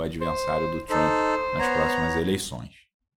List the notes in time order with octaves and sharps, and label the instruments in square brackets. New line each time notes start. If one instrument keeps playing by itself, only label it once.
[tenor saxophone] C5
[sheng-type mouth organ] D#4 A4 [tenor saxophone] C5
[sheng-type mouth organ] B3 C#5 A#5